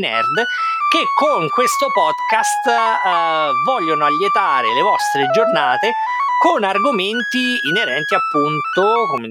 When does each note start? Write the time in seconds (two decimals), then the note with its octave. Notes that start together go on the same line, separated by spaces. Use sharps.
0.13 E6
0.35 F#6
0.58 E6
0.80 D6
1.04 C#6
1.27 D6
1.49 D6
1.72 C#6
1.87 C#6
1.95 B5
2.18 B5
2.30 A5
2.40 G#5
2.64 G#5
2.78 C#6
2.86 B5
3.12 D6
3.16 C#6
3.47 D6
3.78 D6
4.00 D6
4.23 D6
4.46 C#6
4.63 C#6
4.69 B5
4.99 G#5
5.23 F#5
5.30 E5
5.60 F#5
5.73 G#5
5.83 A5
6.06 B5
6.20 C#6
6.28 B5
6.74 D6
7.13 F#6
7.20 G#6
7.43 G#6
7.66 F#6
7.89 G#6
8.11 E6
8.34 D6
8.65 E6
8.73 F#6
8.83 E6
8.96 C#6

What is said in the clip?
nerd, che con questo podcast eh, vogliono allietare le vostre giornate con argomenti inerenti appunto, come